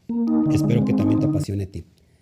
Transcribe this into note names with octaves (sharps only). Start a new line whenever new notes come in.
A#3
D#4
D3
G#3
C4
D#4
D3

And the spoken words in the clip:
Espero que también te apasione a ti.